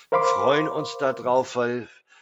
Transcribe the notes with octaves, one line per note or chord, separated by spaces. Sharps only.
A#4 C5 F5 B5 C6 D6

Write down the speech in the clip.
freuen uns darauf, weil,